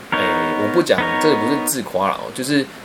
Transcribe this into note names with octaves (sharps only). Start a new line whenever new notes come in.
B3 D#4 A#4 C#5
B3 D#4 A#4 C#5